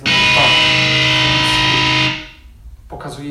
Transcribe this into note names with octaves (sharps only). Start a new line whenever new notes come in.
D#4 B4